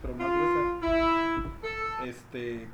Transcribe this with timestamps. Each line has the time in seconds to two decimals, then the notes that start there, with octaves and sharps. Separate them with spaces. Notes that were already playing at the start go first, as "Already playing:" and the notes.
0.19 F4
0.82 E4
1.64 A4